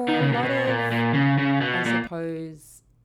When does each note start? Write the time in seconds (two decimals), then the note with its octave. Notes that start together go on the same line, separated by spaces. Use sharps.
0.09 D#3
0.20 C#3
0.32 B2
0.43 B2
0.67 A#2
0.91 A#2
1.14 C#3
1.38 C#3
1.61 B2
1.86 A#2